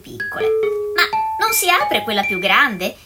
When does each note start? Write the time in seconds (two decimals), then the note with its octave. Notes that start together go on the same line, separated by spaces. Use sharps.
0.20 G#6
0.40 A4
0.63 G#4
1.13 A5
1.48 D7
1.81 G#5
2.23 D7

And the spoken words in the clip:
piccole. Ma non si apre quella più grande?